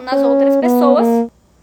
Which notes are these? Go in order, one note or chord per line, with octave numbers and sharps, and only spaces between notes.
C#4
B3
A#3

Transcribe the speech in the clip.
nas outras pessoas,